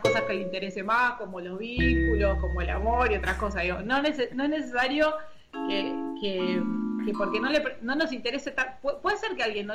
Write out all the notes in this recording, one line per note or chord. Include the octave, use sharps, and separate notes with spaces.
C#5
C2 E3 A#6
C#4 E4 G#4 F5 A5
A3 B3 D4 F4
B3 E4 B5 C6 D6